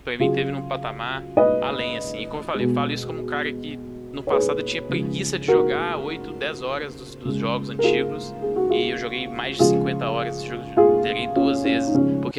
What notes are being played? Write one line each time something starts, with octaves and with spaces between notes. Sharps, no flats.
C#3 F#3 F4 G#4
B4 D#5
G#3
B2
C#5
G#4 B4
C#3 F3 G#3
F#4 A#4
C#3 G#3
A#4
F4 G#4
G#4
F#4
F4 G#4
C#3 F3 G#3 F4 G#4
F4 G#4
C#4 F4
C#4
D#4
C#3 F3 G#3 C#4